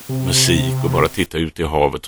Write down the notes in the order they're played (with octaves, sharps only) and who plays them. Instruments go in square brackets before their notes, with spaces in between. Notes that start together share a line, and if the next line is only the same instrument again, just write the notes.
[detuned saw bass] C3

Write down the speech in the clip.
musik och bara titta ut i havet.